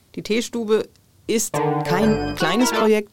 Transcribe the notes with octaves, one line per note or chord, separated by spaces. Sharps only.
D3 D#3
D3
G#1 D3 G6 D#7
F#4
E4 A#4
A3 F4 A4 A#4 D5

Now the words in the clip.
Die Teestube ist kein kleines Projekt.